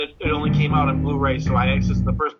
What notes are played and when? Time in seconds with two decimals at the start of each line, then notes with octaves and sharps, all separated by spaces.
0.25 E1 C#4 D4
0.44 D1 D3 G3 A#3
0.70 D#1 E2 D#3 C4
1.46 A#1 F#2 A#2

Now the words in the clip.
It, it only came out on Blu-ray, so I this is the first